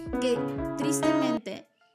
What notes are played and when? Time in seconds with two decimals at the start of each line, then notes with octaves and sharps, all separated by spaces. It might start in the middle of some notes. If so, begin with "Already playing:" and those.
Already playing: E4
0.13 B3
0.35 C#3
0.58 E4
0.81 C#3
1.03 D#4 E4